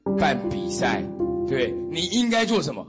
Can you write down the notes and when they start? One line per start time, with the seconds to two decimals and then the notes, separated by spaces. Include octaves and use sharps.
0.06 G3
0.44 F4
0.82 G3
1.20 F4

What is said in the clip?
办比赛。对，你应该做什么？